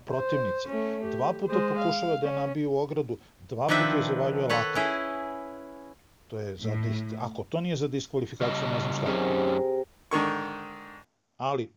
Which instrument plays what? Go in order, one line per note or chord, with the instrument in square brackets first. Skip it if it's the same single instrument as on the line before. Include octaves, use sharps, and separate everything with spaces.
[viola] C5
A3 C#4
G4
G#3 C5
F5
C#4
[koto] D#3 F3 C4 D4 B4 E5
A4 B4 C#5 F#5
C#4 E4 G#4
[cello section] A2
[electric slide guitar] C#3 G3 D#5
[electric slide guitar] F#2 C#4 D#4 [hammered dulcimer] C3 G#4 A#4
[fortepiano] G#2 D3 D#3 C#6